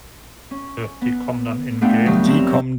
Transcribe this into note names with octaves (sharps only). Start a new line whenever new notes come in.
C#4
B3
A3 B3 D4 F4 F#5 G5
G2 D#3 F#3
C4 A#4 C#5 A#5 E6